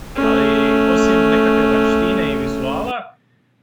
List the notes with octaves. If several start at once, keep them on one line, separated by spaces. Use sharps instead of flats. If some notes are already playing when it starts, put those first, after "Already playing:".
A3 C#4